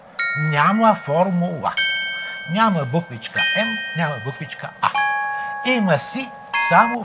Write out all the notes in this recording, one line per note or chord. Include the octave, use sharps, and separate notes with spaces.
F6 A#6 C#7
G6 C#7 G7
G6 A#6 D#7 G7
G#5 C#6 G#6
A#5 C#6 G#6 C7 D#7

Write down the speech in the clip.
Няма формула. Няма буквичка М, няма буквичка А. Има си само